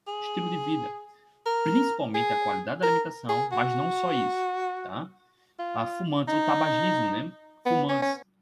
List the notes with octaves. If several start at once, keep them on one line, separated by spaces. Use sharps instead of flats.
G#4
A#4
G#4
A#4
G#4
F#4
F4
D#4
B3
C#4
C#4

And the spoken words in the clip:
Estilo de vida, principalmente a qualidade da alimentação, mas não só isso, tá? A fumantes, o tabagismo, né? Fumantes,